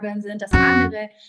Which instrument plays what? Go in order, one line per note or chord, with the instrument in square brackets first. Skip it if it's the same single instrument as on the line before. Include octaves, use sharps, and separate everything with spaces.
[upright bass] F2 C#4 [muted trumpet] F#4